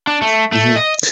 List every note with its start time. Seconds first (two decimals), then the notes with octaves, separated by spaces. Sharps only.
0.07 D4
0.22 A3
0.52 A3
0.76 D#5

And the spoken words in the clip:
Угу.